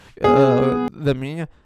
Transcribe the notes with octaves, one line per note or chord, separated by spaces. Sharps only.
B3 G#4
C#4
B3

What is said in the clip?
uh, da minha,